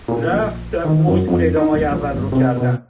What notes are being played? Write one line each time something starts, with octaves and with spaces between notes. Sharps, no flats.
A#2
A#1
D#3
F#2
F2
D#4
D1
A#1
G1
C3
B2